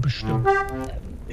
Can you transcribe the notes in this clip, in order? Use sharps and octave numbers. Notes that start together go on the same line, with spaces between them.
A2
G4
C3